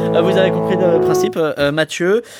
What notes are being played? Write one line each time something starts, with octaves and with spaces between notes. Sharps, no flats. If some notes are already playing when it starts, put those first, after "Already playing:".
Already playing: A2 E3
F#4